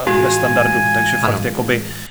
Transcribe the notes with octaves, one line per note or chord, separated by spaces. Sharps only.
A1 G#3 F4 F#4 G#5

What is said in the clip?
ve standardu, takže fakt ano. jakoby